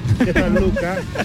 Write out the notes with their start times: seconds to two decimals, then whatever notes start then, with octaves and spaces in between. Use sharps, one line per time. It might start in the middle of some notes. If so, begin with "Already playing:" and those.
0.36 A3
0.47 G#3
0.59 A3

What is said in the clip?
de San Lucas.